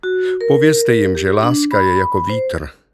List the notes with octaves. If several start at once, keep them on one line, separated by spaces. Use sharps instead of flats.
F#4
A#4
G4
D4
B5
C5